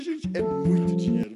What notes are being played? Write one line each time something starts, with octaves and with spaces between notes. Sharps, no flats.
F#3
A4
C#4
F3
G3
A#3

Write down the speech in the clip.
gente, é muito dinheiro,